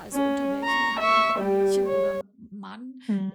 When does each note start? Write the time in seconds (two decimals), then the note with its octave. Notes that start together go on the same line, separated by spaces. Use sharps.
0.14 C#4
0.64 A#5 C#6
0.99 E5 C#6
1.39 G3 G4
1.85 C#5